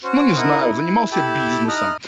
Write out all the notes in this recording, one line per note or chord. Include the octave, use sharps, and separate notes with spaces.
C#4 F#4 C5
D#4 E4 A#4 F#5 D#6
E4
E4 G4 A4 G5 A5 B5
D#4 D#5 D#6 F6 F#6